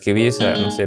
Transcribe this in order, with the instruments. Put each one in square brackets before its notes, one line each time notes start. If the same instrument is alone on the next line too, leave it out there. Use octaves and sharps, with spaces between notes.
[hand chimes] D#4 G#4 C#5
[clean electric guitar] A#3 [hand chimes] D#4
[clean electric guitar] G#3
[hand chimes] G#5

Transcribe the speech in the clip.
que vi, esa, no sé,